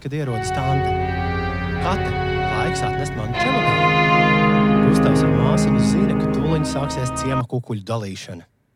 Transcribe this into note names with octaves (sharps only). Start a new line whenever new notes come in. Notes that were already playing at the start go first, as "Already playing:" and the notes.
G1 F2 C#3 F#4
G4
F#4
C#2 C3 D#3 G#3 F4
D2 C3 E3 D#4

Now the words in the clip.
kad ierodas tante. Kate, laiks atnest manu čemodānu! Gustavs ar māsiņu zina, ka tūlīt sāksies ciema kukuļu dalīšana.